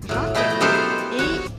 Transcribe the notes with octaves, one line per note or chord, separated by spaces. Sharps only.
A2 F#3
B2 A3 E4 D#5 G5
F#3 B3 G4 A4 A#4 C5
F#4 C#5